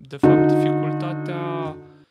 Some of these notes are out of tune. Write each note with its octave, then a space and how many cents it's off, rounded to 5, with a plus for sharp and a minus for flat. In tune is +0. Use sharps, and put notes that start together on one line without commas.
D3 +5 D#4 +0 F#4 -35